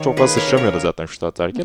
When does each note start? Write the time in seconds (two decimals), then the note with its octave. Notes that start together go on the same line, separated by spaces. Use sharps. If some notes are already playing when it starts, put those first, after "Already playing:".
Already playing: D#3 C#5
0.17 A#3 G#4 B4
0.37 A#4 C#5
0.47 C#3
0.57 A#4 C#5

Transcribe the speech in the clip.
çok fazla sıçramıyordu zaten şut atarken.